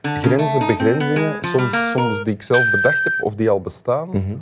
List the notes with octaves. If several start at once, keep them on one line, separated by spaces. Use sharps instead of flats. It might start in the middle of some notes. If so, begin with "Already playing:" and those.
D3
C#3
A3
D#4
C4
B3
G#3
F3
G3
A#3
A#4
G6